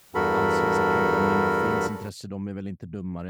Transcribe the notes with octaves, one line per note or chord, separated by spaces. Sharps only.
E2 G2 F#4 A4 A#4 B5